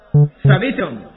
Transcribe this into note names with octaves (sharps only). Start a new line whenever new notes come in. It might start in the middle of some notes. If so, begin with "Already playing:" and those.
D3
C#3